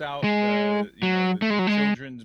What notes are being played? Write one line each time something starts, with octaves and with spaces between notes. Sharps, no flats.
G#3
F#3
A3
G#3
F#3
G#3